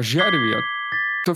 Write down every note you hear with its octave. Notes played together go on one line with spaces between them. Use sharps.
D6 G#6 B6 C7 G7
A6 B6